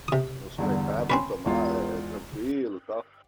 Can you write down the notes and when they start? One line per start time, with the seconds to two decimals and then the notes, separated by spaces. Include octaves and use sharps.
0.08 C3 D#6
0.58 E2 G2 D3
1.10 C4 C#4 B4
1.46 E2 G#3 F4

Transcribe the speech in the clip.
no supermercado e tomar, é, é tranquilo e tal.